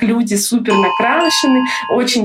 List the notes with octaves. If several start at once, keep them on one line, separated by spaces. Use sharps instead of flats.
A5 A#5 C6 D#7 F#7
G#6 F7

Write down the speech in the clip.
люди супер накрашены, очень